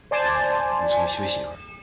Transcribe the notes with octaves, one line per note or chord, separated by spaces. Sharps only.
C5 D5 G#5 A5